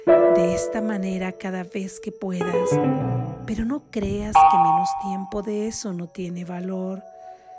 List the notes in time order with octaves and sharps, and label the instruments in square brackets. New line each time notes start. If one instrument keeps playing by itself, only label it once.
[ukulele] F4 B4 D5 E5
[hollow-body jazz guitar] G#4
B4
D3
C4
B1
[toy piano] F#5 G5 A5 A#5 C#6 D#6